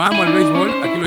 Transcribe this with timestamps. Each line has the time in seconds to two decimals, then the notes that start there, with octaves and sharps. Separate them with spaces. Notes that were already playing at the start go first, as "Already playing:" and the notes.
0.12 E4 G#5
0.27 D#4 D5
0.55 C#4 C#5
0.68 C5
0.84 E4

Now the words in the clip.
amo el béisbol, aquí lo